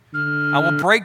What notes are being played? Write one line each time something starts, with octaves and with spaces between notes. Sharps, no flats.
D3 F6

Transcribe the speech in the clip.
I will break